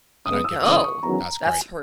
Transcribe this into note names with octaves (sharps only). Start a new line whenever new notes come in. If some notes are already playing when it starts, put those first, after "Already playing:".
C#3 G#3 B3 D#6
E6
C#2 C#3 E3 D#6
C#6
E2 D#3 F#3 C#4 A#5
G#5